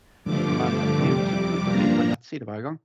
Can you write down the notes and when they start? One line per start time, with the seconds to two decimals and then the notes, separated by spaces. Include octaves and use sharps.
0.24 G2 D3 F3 A3 D6
0.95 F2 C3 G3 D6
1.67 G2 F3 A#3 D4 A#5